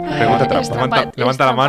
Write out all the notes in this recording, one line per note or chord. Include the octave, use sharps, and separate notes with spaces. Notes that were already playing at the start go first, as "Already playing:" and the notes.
Already playing: F3 F5
D3
F5
A#3 G5
A#3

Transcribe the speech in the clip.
Pregunta Es trampa. trampa, Levanta, la trampa.